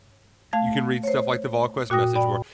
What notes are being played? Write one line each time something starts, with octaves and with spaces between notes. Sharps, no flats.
A3 F5 A5 G#6
C5 C#5
A#2 F#4 G5 D#6 A#6
D5 G5 B5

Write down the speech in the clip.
You can read stuff like the VolQuest message board.